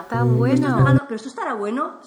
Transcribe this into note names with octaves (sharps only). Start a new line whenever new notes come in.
B2
C3
C3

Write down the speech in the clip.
está bueno. Esto es vegano, pero esto estará bueno.